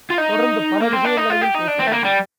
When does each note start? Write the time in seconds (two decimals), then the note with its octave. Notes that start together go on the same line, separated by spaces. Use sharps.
0.10 F4
0.18 D#4
0.81 A#3
0.93 C4
1.05 D4
1.17 D#4
1.30 F4
1.42 G4
1.54 D#4
1.68 D4
1.79 C4
1.87 A3
1.92 A#3
2.04 G3